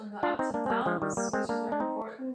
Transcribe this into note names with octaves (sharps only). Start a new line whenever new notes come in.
D4 F4
C4 D#4
A#3 D4
C4
G3 A#3
F3 G#3
D#3 G3
G3 A#3
G#3 C4
A#3 D4
D4
C4 D#4